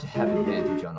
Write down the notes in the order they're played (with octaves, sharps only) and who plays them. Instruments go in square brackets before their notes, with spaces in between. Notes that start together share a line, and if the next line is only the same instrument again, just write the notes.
[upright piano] G#3 [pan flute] F4
[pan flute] F#4
[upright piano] A3 [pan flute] G#4
[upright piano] D#4 [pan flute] G4
[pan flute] F#4
D4